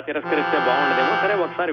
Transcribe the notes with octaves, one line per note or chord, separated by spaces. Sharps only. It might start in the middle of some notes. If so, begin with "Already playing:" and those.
E3 F3 G4